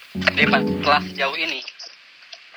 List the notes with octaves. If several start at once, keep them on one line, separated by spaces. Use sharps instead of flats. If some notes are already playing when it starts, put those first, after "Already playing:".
F#2
D#3 G#3 B3 D4
F#2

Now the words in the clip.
daripada telah sejauh ini?